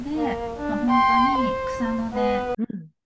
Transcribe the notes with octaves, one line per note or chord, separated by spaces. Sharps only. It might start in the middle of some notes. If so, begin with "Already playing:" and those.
A#3
D4
G5 C6
C5
B3 B4